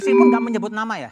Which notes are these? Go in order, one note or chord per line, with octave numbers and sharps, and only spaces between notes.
G4
A#3
B3
A#3